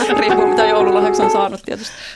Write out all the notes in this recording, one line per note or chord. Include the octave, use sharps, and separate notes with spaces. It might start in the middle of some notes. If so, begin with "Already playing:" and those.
Already playing: G#4 A4
G#4
F#4
G#4
A4
F#4
G#4
A4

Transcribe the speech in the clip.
riippuu mitä joululahjaksi on saanut tietysti.